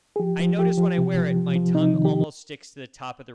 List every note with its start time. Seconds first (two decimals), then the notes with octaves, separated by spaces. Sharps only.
0.16 G#4
0.20 F3 G4
0.40 F3
0.59 F3 G4
0.78 F3
0.98 C3
1.18 F3
1.36 F3
1.55 F3
1.74 C3 D#4
1.94 D#3
2.05 G4